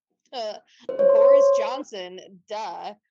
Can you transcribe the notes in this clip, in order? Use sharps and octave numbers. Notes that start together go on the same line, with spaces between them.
C5
C#5
C6